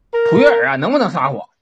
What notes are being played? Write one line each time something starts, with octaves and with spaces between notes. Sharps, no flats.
A#4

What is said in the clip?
普约尔啊能不能撒谎？